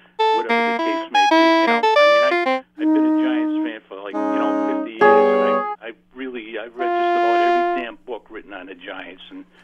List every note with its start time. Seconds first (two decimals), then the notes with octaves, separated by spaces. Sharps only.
0.20 A4
0.50 A#3
0.79 E4
1.15 G#5
1.31 E4
1.67 A#3
1.83 A4
1.96 D5
2.31 F4
2.46 C4
2.78 D#4
4.14 G#3 C#4 D#4
5.01 G3 B3 G#4 C#5
6.81 F4